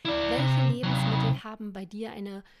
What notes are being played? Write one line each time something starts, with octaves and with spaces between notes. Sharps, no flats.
E4 D5
C3
C3 F#3